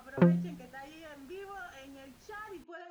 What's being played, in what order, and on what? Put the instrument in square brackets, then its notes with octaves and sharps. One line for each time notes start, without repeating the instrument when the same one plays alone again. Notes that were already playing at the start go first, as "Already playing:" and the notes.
[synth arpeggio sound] C3 F3